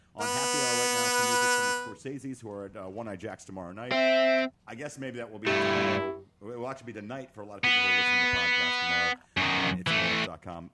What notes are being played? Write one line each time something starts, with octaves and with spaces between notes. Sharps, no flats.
B3 B4
C4 E5
G2 A3 E4 G4
B3
F#2 D#3
E3 A3